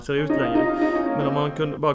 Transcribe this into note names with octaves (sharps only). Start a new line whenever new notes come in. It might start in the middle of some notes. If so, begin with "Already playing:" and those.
C#4
D#4
F4
D#4
F4
D#4
C#4
A#3
C4